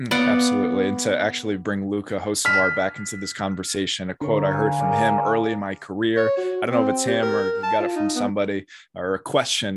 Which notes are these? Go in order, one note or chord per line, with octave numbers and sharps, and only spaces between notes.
B3 D5 F5 F#5
F6 B6
D3 A#4 C#5 F5
B4 F5 G#5
G#4 A#4 D5
C#5
F#4
C4
G4
A#4
A5
F4
D#4
B3